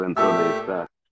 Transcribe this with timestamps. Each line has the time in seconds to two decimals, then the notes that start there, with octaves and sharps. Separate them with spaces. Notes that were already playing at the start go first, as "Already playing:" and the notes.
0.17 A#2 A3 G4 A4 E5 E6